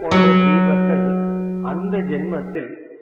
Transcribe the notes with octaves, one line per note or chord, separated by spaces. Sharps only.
F#3